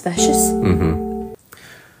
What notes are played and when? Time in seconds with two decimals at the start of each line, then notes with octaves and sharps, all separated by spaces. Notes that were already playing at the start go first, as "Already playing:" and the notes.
0.16 B1 A3 G4 A4 F#5